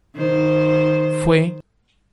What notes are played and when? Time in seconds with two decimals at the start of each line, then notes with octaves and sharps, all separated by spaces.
0.16 D#3 C5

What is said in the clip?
fue